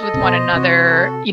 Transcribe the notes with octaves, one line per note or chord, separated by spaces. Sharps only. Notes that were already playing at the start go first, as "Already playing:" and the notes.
Already playing: A4 D#5
C3
B2 C5
C3 F#4
A4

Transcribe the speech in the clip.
with one another, you